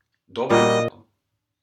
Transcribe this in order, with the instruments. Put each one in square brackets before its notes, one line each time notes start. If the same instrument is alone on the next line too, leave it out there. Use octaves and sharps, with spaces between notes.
[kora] A#2 [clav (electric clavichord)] G3 A#3 F#4 [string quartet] D#5